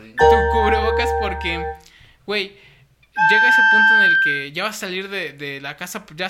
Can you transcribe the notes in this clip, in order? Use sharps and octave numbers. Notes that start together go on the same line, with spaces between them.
D2 A#4 G5 A#5 G6 A6
A5 G6